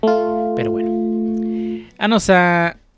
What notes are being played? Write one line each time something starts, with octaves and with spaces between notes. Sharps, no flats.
A3 F4